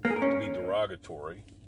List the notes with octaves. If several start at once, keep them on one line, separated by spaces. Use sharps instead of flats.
A#3
G#4
A#4
C#4